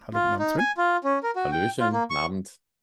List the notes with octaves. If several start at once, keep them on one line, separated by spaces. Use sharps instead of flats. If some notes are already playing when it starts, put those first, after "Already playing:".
F4
D#4
G#5
F4
C#4
A#4
F#4
G5
F4
A#3
C#6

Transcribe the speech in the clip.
Hallo, guten Abend, Sven. Hallöchen, guten Abend.